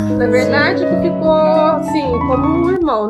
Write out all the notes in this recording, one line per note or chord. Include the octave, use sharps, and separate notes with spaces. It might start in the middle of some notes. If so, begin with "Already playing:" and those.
Already playing: G#2
D#4 B4
A3 B4
D#5
G#2 C#5
C#3 C#5
B4
C#3 C#5
D#5
F#3 E5
C#3
F#3
F#3
F#5
D#4 E5
C#3
C#3 A5
E2
C#6
C#3 B5
D#6
C#3
C#6
B3 C#6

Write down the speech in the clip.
Na verdade, que ficou assim, como um irmão,